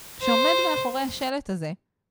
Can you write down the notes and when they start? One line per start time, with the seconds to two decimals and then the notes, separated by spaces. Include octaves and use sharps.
0.22 C5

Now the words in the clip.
שעומד מאחורי השלט הזה,